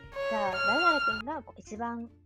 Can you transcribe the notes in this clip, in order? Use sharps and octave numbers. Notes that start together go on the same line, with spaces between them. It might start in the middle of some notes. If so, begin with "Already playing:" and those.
C#5
F6